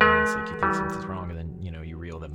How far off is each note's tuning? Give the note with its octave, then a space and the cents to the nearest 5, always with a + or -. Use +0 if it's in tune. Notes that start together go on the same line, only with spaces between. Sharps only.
G#3 +45 A#4 +45
E3 -25 G3 -30